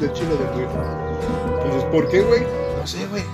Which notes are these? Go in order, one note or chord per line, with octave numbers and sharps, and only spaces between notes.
D#2 B4
D#3
D#2 C#5
D#3
D#2 D#5
D#3
A#4
D#2
B4
A#4
D#2
D#2 B4
D#5
D#3
C#5
D#3
B4
D#2
D#2 B4
D#2
D#3 C#5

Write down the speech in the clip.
del chile de tu hijo. Entonces, ¿por qué, güey? No sé, güey.